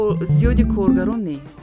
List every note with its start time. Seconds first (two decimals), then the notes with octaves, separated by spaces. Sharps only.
0.10 E3
0.29 D3
0.44 C2
0.58 A3
0.88 C4